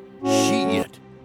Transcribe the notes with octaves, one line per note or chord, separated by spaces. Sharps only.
A2 C#4 F#4
F#3 A3